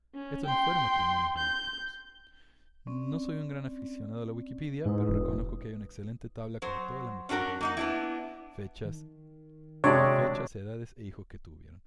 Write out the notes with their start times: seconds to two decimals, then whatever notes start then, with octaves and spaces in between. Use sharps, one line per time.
0.15 C#4
0.46 G5 C6
1.38 G6
2.87 C4 C#4 D5
4.85 G#2 E4 B4 D#6
5.09 E1
6.62 F#3 C5
7.29 C#4 D4 F#4 A#4
7.61 A#3 D#4 F#4
7.77 B3 D4 E4
8.84 D#3
9.84 C3 G#3 D4 F#4 C#5 D5